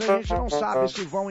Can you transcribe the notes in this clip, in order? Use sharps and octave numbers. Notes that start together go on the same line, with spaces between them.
G3
F3
D3
C3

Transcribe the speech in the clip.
a gente não sabe se vão